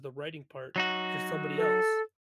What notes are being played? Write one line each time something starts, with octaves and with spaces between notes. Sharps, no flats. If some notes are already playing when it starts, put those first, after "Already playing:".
F#3 D#4 F#4
A4